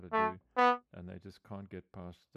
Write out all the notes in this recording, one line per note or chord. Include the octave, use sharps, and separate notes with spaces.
A3
B3